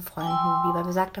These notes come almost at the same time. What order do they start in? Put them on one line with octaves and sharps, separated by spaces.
D6 G#5 G5 E6 C6